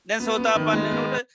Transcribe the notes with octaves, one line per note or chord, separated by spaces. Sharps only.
B3
B3
D#3
G#3
B3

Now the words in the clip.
දැන් සෝතා පන්න වෙනකොට